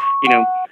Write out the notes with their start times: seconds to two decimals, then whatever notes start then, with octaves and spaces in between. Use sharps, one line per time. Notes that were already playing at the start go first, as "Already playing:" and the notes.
Already playing: C#6
0.27 F#5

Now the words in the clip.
You know,